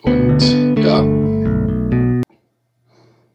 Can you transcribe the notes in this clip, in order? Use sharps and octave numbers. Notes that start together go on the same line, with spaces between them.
D2 B3
D3
B3
D3
D3 A3
G1
G1
B1
B1
B2